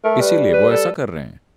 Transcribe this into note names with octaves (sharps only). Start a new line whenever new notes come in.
A3 A#4
G3 B4
B4
A4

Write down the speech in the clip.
इसीलिए वो ऐसा कर रहे हैं।